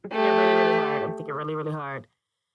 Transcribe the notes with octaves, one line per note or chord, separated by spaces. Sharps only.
A3 G4